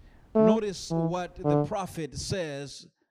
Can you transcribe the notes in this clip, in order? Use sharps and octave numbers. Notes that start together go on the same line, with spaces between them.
A3
E3
D3